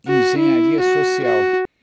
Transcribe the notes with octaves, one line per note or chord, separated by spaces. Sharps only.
F#4
E4
F#4
F#4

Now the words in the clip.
engenharia social.